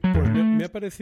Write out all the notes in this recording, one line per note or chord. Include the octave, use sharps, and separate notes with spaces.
F#3
E2
A2
A3